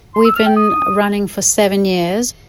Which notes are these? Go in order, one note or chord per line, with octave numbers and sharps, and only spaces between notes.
C6
E6
F6
G5
D#6